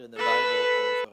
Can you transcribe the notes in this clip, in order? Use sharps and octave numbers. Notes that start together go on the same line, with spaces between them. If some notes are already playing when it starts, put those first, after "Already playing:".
A4 B4